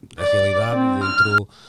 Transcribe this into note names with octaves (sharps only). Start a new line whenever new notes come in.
D5
C4
F6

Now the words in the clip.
a realidade entrou,